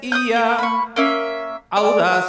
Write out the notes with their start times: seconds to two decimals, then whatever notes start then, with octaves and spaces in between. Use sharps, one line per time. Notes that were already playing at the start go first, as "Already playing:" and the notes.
0.12 D#6 F#6 G6
0.36 G5
0.59 B5 C#6
0.96 A#3 C#4 E5
1.77 D5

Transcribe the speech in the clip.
ia, hau da